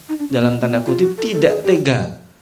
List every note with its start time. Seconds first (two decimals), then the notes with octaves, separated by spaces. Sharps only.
0.09 D#4
0.19 D4
0.30 C#4
0.40 B3
0.50 B3
0.61 A#3
0.71 B3
0.87 F4
1.02 F#4
1.18 A4
1.33 A4
1.49 G#4
1.64 G4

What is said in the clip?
dalam tanda kutip tidak tega,